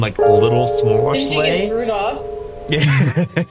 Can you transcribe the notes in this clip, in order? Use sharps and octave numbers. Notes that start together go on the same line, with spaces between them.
G#4 A4 D5 F5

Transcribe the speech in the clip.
like little smaller Gingy sleigh. gets Rudolph. Yeah.